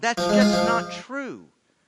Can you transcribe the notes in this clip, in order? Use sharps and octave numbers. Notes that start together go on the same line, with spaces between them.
F3
G#3
F4
F3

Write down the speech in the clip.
That's just not true.